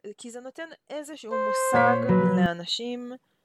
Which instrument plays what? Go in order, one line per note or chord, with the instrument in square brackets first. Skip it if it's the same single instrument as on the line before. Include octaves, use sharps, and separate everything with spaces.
[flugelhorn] C5
[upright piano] A#2 C#5 B6
[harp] F#3 [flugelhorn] B4